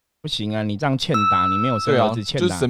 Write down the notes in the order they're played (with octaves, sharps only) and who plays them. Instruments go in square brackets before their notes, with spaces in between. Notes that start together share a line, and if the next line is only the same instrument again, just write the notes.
[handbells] E6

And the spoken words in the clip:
不行啊，你这样欠打，你没有生儿子，欠打就是神。